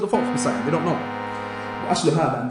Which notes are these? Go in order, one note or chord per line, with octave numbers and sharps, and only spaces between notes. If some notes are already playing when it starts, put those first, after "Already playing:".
G#2 B3 C4 A#4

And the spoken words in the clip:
the false Messiah, and they don't know. and